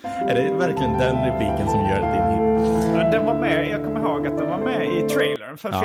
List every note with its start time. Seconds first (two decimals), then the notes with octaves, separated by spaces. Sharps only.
0.04 C4 F5
0.21 G3
0.40 G3
0.58 C3
0.76 D2 A5
0.94 C4 G5
1.12 G3 E5
1.30 D2 F5
1.48 E3 G5
1.66 A3 A5
1.85 A3 G5
2.02 A2 F5
2.21 A2
2.39 A3
2.57 E3
2.75 E3
2.94 E4 E5
3.11 D3
3.29 E4
3.47 D3
3.66 D3
3.84 D3
4.02 D3
4.20 E4
4.37 C4 D5
4.56 A3
4.61 C5
4.74 D3
4.86 C5
4.92 A3
5.10 A3 D5